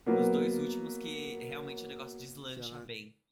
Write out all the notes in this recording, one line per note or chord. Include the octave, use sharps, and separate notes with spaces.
F#3 A#3 B3